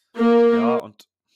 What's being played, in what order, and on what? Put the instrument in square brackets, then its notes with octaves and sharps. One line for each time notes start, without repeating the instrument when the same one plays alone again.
[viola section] A#3